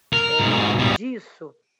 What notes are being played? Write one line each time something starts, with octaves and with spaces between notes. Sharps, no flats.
A#4
G#2 B2
B2 G3